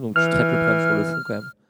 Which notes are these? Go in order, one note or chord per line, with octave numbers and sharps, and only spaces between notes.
E3 F6